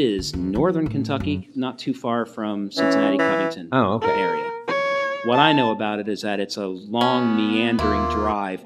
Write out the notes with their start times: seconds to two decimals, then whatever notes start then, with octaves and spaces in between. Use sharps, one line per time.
0.18 D3
0.33 E2
0.55 F3
0.86 A2
1.20 F#2
2.77 E3 C#4
3.19 E3
4.01 A#4
4.68 C#5
5.33 A5
7.01 B3 C#4
7.79 D#2 A#3 E4 F4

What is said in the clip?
is northern Kentucky, not too far from Cincinnati, Covington Oh, okay. area. What I know about it is that it's a long, meandering drive